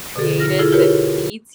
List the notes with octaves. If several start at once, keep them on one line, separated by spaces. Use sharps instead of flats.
B2 D3 G#4 A4
E4 F6 A#6
E4 F4 G#4 A4
F4 G4 G#4 A#4 B4 C#5